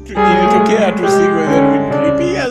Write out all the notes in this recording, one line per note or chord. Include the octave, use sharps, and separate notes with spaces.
G3 G#4
F#3
A3
G#3
G#3 G4
D3 C#4
C#3 D4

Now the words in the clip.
ilitokea tu siku alafu